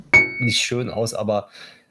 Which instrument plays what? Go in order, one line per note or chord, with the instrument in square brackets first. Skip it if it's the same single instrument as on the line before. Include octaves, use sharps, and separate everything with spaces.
[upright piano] C#7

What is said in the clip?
nicht schön aus, aber